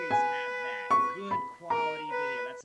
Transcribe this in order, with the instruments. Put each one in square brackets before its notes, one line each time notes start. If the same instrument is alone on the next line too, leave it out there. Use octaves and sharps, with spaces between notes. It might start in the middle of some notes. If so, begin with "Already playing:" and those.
Already playing: [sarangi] B4
[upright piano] G#5
C#6
B5
[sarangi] A#4 [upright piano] A#5
[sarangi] B4